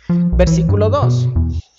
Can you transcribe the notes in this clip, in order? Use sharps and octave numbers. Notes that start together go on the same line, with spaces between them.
F3
B1
E3
G2
B2
E2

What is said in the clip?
versículo 2.